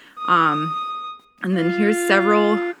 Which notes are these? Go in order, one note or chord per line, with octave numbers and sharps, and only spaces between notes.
D#6
F4